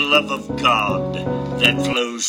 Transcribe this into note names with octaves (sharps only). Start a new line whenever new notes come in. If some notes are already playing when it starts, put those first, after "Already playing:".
Already playing: D#2 G#3 C#4
D#3 G#3 C#4
C#2 B3 B4
C#3 F#3 B3 C#4 C#5
C#2 B3 B4
B3 B4
C#3 F#3 B3
C#4 C#5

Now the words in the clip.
love of God that flows